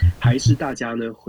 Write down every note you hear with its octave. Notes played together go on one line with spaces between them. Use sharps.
F2
B2
A#2